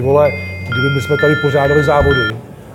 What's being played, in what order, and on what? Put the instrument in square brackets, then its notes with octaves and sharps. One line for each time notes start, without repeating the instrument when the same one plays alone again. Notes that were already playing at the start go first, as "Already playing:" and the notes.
Already playing: [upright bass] F#2 [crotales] D#7
[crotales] C7
F6
A6
[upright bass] E2 [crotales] A6
[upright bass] E2
[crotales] F6